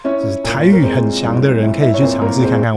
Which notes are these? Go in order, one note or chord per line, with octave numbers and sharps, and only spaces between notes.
C#4 E4 C#5
A#2
A#4
G#3 C4 C5
C2
E4
E4 E5
C#5
A#2 C4 C5
A#3 A#4
G#3 C4 C5